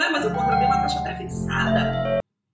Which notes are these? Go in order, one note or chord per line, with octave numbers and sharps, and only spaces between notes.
D2 C3 F3 G#3 F5
G5
F#5
F1 F2 C3 F3 A3
E5
F5
E5
C#5